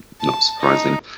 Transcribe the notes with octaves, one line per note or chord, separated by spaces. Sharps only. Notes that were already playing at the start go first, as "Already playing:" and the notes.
A5
D#4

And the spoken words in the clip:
not surprising.